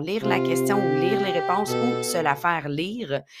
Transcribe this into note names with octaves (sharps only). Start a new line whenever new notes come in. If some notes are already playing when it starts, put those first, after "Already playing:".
C3 F4
G4
B2 A4